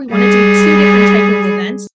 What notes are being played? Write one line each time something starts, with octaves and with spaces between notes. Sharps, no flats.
G3 G#4